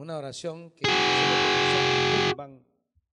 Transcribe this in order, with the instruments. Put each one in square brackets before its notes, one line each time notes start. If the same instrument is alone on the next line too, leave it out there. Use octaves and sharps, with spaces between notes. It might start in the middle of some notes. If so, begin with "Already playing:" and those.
[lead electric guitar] F#4 G#4